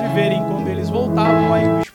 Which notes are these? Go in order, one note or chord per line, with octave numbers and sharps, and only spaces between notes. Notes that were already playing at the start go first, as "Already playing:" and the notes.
Already playing: C#3 C#4 E5 G#5
E3
G#3
E3
F#2
G#3
G#3
E3
A2 E5 G#5
A2
A2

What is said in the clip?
viverem. Quando eles voltavam, aí o bicho